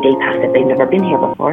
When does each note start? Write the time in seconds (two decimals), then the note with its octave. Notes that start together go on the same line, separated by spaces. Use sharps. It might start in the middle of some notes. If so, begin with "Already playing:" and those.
Already playing: C#3 A3 A#4
0.11 F3
0.33 A#2
0.55 F#3
0.77 C3
0.99 A#2 D#4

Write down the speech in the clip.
day pass if they've never been here before,